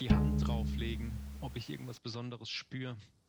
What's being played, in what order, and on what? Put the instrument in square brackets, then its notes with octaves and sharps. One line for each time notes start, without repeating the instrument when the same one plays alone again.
[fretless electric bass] C#2 D3 G#3